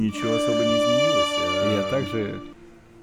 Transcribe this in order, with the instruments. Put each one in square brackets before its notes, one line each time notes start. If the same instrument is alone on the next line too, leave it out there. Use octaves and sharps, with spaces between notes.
[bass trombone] D4 [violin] D5 D6